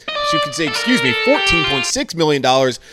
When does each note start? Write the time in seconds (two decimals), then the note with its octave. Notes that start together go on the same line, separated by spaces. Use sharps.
0.09 D#5
0.16 D5
0.68 A4
0.75 A#4
1.05 A4
1.34 G4
1.64 F4